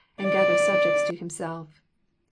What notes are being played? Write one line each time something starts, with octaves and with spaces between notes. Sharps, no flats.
D5